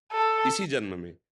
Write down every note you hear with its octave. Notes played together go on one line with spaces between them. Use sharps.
A4